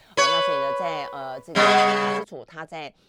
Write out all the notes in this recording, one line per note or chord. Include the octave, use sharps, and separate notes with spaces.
B4 C#5
C#3 G3 B3